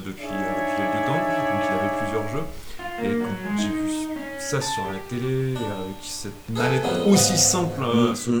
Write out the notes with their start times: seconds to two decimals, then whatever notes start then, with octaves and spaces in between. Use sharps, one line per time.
0.20 D4 D#4 G#4 C#5 D5 E5
2.79 F4
2.98 A#3
3.21 F#3
3.45 G#3
3.58 D#4
4.16 C#4
4.62 A5
4.85 G4
5.56 D4
6.56 G#4 A4 B4 E5 G#5
6.83 F2 G3 G#3 B3 C#4 D#4
7.12 G#2 C#3 B3 D#5 D#6